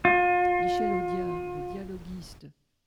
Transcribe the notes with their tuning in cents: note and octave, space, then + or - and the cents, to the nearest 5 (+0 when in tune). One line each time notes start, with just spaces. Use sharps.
F4 +35